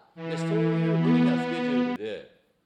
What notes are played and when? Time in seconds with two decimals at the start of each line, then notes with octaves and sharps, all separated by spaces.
0.15 E3
0.98 B3